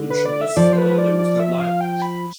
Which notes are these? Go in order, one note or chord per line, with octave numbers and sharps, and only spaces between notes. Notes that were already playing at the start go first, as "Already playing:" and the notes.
Already playing: D3
B4
D5
E5
F3 D5
C5
B4
D5
D5
E5
F5
G5
B5